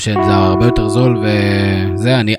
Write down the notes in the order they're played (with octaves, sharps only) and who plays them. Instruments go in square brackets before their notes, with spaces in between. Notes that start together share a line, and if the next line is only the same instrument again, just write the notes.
[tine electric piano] E4 F#4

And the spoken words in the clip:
שזה הרבה יותר זול וזה אני